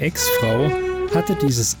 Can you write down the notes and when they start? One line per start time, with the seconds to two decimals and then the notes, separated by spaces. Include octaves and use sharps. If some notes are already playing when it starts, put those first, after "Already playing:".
0.19 B4
0.61 F#4
1.10 G#4